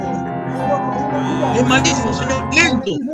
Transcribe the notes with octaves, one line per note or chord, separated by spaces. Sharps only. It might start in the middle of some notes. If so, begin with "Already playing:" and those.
Already playing: C3 E3 F5 G5
F3
C#2
C3
G#3 G5 A5
C3
G#3 F#5 G#5
C3
F#3 A5 B5
F1 G#5 A#5
D#2
D#2 G#5 A#5
F1 A5 B5
D#2
C#3 A#5 C6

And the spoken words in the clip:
Está loco, mira, mira. Es malísimo, señor, lento.